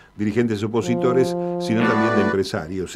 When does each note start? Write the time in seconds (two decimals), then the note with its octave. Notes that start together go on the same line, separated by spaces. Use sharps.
0.84 F3
1.81 A2 F#4 B4 D5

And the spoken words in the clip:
dirigentes opositores, sino también de empresarios.